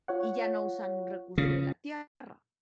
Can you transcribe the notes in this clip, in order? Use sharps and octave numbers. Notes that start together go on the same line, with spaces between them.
F4 C#5 F#5
C#3 F4